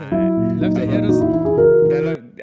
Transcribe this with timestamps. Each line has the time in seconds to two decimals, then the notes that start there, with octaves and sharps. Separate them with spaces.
0.12 F#3 E4
0.37 A#2
0.61 F#3 D#4
0.77 D#4
0.85 A#2
0.92 D#4
1.09 E3 D#4 F#4
1.21 E4
1.33 E3 E4
1.45 E4 G#4
1.57 C#3 F#4 A#4
1.82 E3